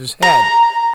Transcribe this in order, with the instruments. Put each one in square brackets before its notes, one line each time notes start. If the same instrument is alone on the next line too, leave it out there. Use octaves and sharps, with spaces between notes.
[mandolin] A#5